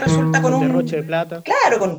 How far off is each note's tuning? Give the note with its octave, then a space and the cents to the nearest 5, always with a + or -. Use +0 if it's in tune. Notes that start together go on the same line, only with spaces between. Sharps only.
D#3 +40